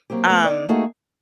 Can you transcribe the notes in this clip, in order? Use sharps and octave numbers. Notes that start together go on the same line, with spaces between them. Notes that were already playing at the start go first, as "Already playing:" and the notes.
F#3 A#3 C4 G4
A3 B3
D#4 D5
A3 A#3 D#4 F#4 G#4 A4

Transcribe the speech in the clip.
um